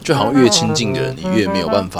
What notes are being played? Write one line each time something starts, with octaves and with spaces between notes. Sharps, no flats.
C#4
C4
G#3
E3
D#3
C3
F#3
G3
A3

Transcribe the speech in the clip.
就好像越亲近的人，你越没有办法。